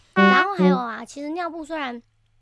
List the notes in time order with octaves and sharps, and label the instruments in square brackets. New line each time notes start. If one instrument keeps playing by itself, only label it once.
[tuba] G3 [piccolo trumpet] F#4
[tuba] F#3